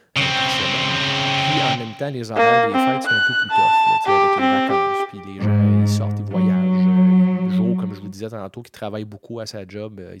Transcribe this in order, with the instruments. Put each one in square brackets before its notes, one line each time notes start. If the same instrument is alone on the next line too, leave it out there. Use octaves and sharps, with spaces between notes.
[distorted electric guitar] C#3 C4
[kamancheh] A#3
C4
F#6
A5
G4
C4
G4
[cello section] G#2
F#3